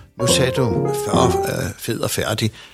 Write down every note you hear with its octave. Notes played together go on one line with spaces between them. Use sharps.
C#5
F2 C5
A#4
C#3 F3
G#4
F2 G4
F#4
G4